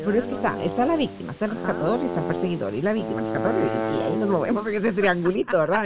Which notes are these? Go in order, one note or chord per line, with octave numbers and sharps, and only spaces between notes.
G2
F2
A2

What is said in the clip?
No, pero es que no está, está la víctima, está el Ajá. rescatador y está el perseguidor y la víctima, el rescatador y, y ahí nos movemos en ese triangulito, ¿verdad?